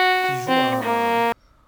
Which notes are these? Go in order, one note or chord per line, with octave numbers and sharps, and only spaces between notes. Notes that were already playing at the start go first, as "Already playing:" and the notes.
Already playing: F#4
C4
A#3